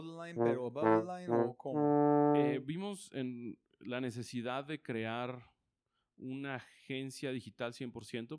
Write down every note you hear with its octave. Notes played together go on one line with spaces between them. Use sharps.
A#2
A2
A#2
D3